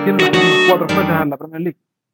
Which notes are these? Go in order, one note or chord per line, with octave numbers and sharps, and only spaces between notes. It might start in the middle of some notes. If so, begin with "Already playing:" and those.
Already playing: D3 G3 A#3
F#4
F#3 A3 D#4 F#4
F#2 D#3 G3 D4